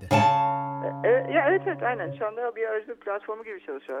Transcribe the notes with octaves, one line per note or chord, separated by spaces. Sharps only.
C#3 C#5 G5 A5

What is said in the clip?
belki de. E, e, ya evet evet aynen. Şu anda bir aracılık platformu gibi çalışıyor.